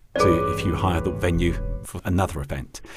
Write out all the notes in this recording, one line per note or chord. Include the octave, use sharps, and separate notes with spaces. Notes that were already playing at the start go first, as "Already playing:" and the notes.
A1 G2 C#4 G#4 B4 D5 D6
E1